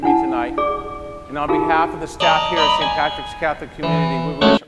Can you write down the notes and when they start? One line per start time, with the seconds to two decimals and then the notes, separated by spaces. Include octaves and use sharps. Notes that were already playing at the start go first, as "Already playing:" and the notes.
0.03 D4 E4 F#5 A5
0.58 G#4 D5 D6
1.48 D#4 F4 G4 G#4 A#4 F5
2.20 D5 D#5 A5 A#5
2.57 D5 D#5 A#5 B5
2.82 G#5
3.83 E3
4.41 G#3 A3 C#4 F#4